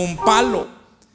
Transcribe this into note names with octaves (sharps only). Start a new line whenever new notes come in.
G4 C#5 A#5